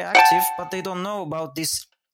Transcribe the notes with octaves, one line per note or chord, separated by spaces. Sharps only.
F#5 G5 A5